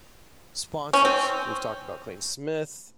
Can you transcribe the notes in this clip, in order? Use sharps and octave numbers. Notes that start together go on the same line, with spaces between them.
C#4
C4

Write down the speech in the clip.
Sponsors. We've talked about Clayton Smith.